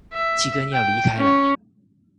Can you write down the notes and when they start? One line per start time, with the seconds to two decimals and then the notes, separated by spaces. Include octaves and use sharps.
0.14 E5
0.73 G5
1.17 C#4